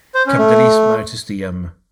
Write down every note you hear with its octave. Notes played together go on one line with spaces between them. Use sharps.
C5
C#4
A3